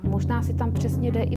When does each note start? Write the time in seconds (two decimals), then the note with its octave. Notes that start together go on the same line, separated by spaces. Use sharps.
0.04 F2 C#3 D4
0.74 F2 C#3 C#4
0.93 C4
1.09 B3